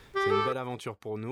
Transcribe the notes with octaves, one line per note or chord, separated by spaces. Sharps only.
G4
A4